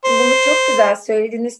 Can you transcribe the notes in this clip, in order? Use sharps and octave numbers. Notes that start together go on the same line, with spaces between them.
C5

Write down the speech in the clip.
Bunu çok güzel söylediniz.